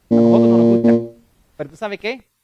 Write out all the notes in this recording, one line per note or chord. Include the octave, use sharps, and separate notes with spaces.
A#2
A#2